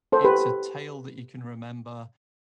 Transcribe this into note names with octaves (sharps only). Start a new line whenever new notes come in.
A4 C5
G4 B4